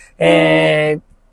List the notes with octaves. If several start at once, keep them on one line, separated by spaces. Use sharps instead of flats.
D#4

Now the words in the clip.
えー、